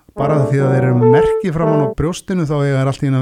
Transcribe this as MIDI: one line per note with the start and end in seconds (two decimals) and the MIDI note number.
0.17 0.49 41
0.17 0.49 48
0.17 0.49 56
0.17 0.49 57
0.17 0.49 62
0.58 0.99 46
0.58 0.99 51
0.58 0.99 54
1.01 1.40 69
1.62 1.90 55
1.62 1.90 57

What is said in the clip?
bara því að þeir eru með merki framann á brjóstinu þá er allt í einu